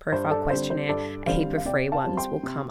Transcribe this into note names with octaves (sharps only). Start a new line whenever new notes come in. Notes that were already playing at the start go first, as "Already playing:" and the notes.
G2 C5
A4 D5
D3 G3 C4 C5
C5
G2 A4 D5
D3 G3 C4 C5 F5
F5
C3 D5 G5
F5 A5
G3 C4
G5 C6
C3